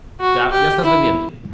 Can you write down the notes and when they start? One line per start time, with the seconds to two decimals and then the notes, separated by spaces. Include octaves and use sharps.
0.20 F#4
0.51 G4
0.84 E4